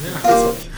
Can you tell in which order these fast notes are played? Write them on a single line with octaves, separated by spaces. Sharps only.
F4 A#3 G4